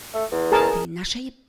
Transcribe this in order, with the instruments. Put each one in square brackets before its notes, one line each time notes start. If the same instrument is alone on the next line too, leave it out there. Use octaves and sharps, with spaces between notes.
[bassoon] A3
E2
[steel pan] G#4 A#4 A5